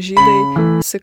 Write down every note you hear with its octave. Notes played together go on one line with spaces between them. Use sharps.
C#3 B5
E3 A3